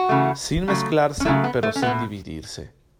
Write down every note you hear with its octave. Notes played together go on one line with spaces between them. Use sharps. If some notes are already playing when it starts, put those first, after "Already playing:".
Already playing: F#4
C#3 E3 A3
C#3 F#3 A3
C#4
C#3 F#3 A3 E4
B3
A3
C#4
B2 A3 B3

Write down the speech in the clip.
sin mezclarse, pero sin dividirse.